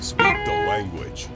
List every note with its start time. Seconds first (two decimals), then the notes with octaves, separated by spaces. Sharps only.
0.19 A#4
0.25 G4
0.30 F4
0.35 G#4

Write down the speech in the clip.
Speak the language.